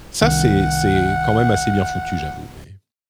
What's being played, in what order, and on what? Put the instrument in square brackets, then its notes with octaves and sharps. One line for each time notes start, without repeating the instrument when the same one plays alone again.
[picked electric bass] C2 D#3 [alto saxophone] F#5